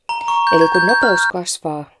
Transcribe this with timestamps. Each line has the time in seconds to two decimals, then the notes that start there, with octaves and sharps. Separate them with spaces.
0.09 A#5
0.28 C#6
0.47 G6
0.61 G#6
0.75 G6
0.89 G6
1.03 F6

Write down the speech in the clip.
Eli kun nopeus kasvaa,